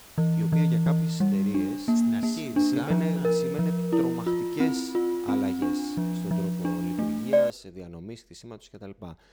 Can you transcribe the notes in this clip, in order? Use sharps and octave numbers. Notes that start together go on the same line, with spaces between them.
E3
E3
E3
G3
D4
A#3
A#3
D4
F3
A#4
F3
E4
F4
C4
F4
C4
D4
F3
F3
D4
A3
D5